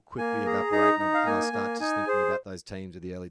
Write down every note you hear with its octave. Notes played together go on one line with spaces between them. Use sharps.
A#3 G#5
G#4 A#5
D#4 A#5
D#4
F5
A#3 G#5
A#3
D#4 G#5
G#4 C5